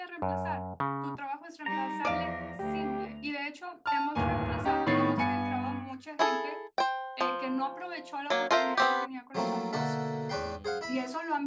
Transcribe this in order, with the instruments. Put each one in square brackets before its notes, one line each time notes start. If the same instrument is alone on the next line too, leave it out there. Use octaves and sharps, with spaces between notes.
[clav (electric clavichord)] F#2
C#3
[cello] G3 D#4 [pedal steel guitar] A#5
[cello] E2 F3 [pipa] D5 D#5 F5
[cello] D2 [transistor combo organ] G4
[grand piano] A5 F6
D1 G1 D#2 A#3 G#5
C#4 D#4 G4
A2 D#3 B3 C#5 A6 C7
G2 B3 G#5 C#7
[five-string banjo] E4 G#4 A4
C5 G5
F3
F#3 A#3
F4 A4 A#4 C5 E5
B3 C4 G4
[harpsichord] F3 F#3 A3 A#3 C4 E4
B2 D3 A#3 F#4 A4 E5
E2 C#4 D4 B4 G5 C6
G#4 C5 F5 F#5
E4 E5 B5